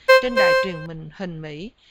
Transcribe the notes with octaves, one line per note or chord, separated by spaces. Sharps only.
C5
C5